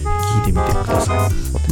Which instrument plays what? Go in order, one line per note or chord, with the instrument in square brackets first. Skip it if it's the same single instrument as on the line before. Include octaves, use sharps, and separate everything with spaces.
[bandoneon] G#4
F3 G#3 G4 G#4
G3 B3 G4
F2 G#2 C3 A#3
C3 G#3 B3 C6 D#6